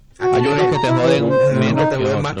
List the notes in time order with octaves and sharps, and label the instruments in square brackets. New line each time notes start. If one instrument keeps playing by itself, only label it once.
[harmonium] F#4
A5
F#4
A#5
E4
E3
A#2
C5
A2
D#4